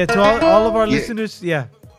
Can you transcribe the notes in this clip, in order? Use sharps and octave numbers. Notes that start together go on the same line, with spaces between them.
A#3
C#4
E4